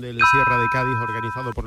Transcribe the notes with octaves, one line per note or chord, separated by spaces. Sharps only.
B5 E6 G6 D#7